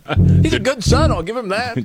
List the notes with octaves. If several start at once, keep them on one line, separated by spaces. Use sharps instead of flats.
F#1 F#2 C#3 F3
F1 D#2 D#3